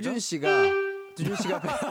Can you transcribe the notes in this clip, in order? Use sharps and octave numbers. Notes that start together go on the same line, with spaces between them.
G4